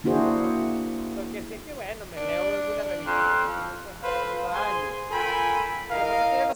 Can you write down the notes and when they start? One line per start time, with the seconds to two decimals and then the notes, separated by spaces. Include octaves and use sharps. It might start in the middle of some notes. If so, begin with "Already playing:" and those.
0.04 A#3 D4 E4 F#4 G#4 C5
2.17 D4
3.07 F2
4.02 A4 B4 C5 F5
4.53 G#4 C5 G#5 C6
5.11 F4 A4 A#4 G5 G#5 B5
5.90 E4 A#4 D#5 F5